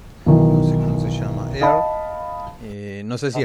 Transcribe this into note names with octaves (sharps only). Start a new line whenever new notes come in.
B1 D#3 E3
D#5 F5 A5 B5